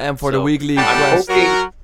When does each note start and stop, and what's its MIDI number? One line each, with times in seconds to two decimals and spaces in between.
0.78 1.16 45
0.78 1.16 55
0.78 1.16 67
0.78 1.16 78
0.78 1.16 79
0.78 1.16 81
1.29 1.64 54
1.29 1.64 66
1.29 1.64 70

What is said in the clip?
And for the weekly I'm quest, hoping,